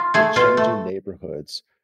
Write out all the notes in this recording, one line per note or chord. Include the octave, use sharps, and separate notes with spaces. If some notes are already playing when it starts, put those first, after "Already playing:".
Already playing: F4
A3 G#4
B2 F4
A3